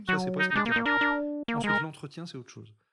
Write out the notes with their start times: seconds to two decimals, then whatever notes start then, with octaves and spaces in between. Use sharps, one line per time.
0.09 F#3 F#4
0.39 D#4
0.50 D#4
0.55 G#3 D4
0.66 A#3
0.71 D#4
0.76 A#3
0.86 D4 A#4
1.01 D4
1.48 A#3
1.64 G#3 A#4